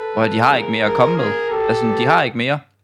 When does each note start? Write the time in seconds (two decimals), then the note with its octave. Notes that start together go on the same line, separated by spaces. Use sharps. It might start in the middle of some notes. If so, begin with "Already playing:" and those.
Already playing: A4 B4
0.12 G2 D3 F3
0.46 G#2 E3 G#3 C4 G#4 A#4
0.80 G2 D3 F3 G#4 A#4
1.14 D3 G3 A#3 C#4 G#4 A#4
1.49 B2 F#3 B3 G4 A4
1.83 A#2 G3 B3